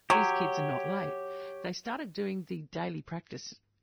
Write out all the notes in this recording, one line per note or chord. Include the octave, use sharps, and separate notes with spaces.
F#3 G4 C#5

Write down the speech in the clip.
These kids are not late. They started doing the daily practice